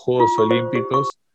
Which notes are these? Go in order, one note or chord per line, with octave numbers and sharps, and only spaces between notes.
F4
C#6
C5
G4
C#6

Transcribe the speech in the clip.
Juegos Olímpicos?